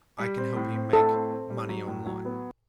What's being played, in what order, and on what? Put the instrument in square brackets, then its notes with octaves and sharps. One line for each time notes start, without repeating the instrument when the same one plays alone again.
[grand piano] G3
C4
A2
C4
[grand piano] A2 [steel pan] A4
[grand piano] C4
C4
G3
F#3
A2
F#3
B3